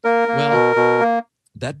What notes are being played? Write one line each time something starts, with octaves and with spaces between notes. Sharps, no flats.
A#3 A#4
A#3
B2
B2
A#3